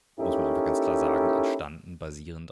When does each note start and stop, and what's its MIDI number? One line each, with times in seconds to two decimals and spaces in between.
0.19 1.57 58
0.19 1.57 61
0.19 1.57 63
0.19 1.57 64
0.19 1.57 67
0.19 1.57 69